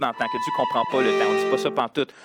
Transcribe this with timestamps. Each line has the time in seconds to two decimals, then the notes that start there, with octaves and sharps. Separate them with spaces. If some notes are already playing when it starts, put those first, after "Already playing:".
0.10 A5 B5
0.91 F3 A3 G4 D#5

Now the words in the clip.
dans le temps, que Dieu comprend pas le temps. On dit pas ça tout.